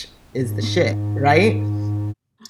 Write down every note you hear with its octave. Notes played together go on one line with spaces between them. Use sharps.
G#2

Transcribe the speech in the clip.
is the shit, right?